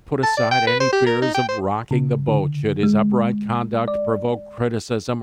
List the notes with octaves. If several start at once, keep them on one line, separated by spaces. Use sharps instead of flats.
A5
D5
G5
B4
C5
G4
A#4
D#4
G5
C5
C#3
D3
G#3
D5